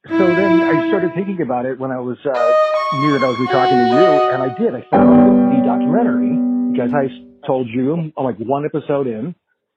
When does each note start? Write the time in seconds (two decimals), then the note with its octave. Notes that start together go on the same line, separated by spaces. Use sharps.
0.12 E4
2.35 D#5
2.76 C#6
3.47 F#4
3.91 D#5
4.93 G3 B3 C#5 G5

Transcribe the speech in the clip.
so then I started thinking about it when I was uh, knew that I was going to be talking to you, and I did. I found the documentary because I told you I'm like one episode in,